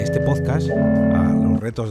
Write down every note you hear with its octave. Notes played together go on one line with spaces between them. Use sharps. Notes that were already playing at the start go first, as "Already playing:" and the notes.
Already playing: F2 C#3 E3 D5
F2 D3 F#3 A3 C4 D5